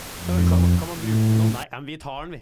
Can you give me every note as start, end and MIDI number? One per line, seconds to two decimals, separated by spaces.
0.21 0.75 41
1.00 1.48 45